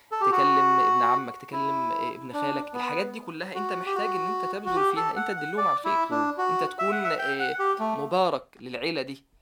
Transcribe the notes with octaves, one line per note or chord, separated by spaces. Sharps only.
A4
G4
F#4
E4
D4
B3
F#4
G4
F#4
F#4
G4
A4
F#5
F#5
D5
E4
D4
F#4
E5
F#5
E5
G5
F#5
G4
A3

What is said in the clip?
تكلم ابن عمك تكلم ابن خالك الحاجات دي كلها انت محتاج ان انت تبذل فيها انت تدلهم على الخير. مم. انت تكون آه، مبارك للعيلة دي